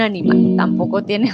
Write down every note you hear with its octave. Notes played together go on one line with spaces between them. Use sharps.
F#3 A#3 D#4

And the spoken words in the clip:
animal, tampoco tiene